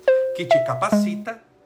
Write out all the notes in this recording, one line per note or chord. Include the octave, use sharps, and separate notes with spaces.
C5
E5
G#3